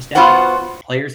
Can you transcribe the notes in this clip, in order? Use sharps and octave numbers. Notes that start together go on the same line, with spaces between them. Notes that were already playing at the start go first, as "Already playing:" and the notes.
B3 F4 F#4 C5 F#5